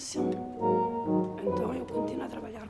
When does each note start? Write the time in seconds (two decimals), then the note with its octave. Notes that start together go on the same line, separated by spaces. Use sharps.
0.15 G#2 F#3 B3 D#4 F#4
0.59 G#2 F#3 A#3 A#4
1.03 G#2 D#3 F#3
1.47 F2 D#3 F#3 B4
1.91 A#2 G#3 D#4 A#4